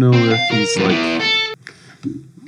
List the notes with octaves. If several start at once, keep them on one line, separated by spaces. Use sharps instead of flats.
C4
F5
A#4
G2 F3
B3 E4
A4